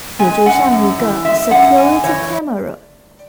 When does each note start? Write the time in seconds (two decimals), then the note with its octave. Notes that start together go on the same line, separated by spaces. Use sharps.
0.19 G#3 G#5
0.46 F#2 F#5
0.73 F#2
0.98 E3
1.25 G#3 E5
1.51 F#2 F#5
1.77 F#2 G#5
2.04 E3 C#5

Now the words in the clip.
也就像一个 security camera，